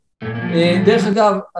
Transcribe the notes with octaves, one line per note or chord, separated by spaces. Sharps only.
A#2 A3
A#3
F3
A#3
A#2 G3
A3
F3 G3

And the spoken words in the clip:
אה, דרך אגב,